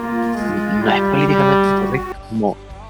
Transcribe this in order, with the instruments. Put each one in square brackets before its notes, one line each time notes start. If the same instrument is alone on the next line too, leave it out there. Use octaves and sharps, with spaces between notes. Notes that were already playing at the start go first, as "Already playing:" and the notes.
Already playing: [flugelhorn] A#3 [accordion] F4
[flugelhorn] G#3
G3
G3
[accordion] F#4